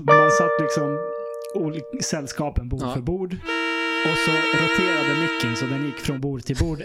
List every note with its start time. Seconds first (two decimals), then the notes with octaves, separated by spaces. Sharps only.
0.08 A#4 D5 D6 A6
3.42 E4 A#4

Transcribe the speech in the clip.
Man satt liksom sällskapen bord Ja. för bord. Och så roterade micken så den gick från bord till bord.